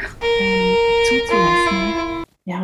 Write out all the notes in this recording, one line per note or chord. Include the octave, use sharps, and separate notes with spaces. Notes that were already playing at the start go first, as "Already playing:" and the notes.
A#4
F4
E4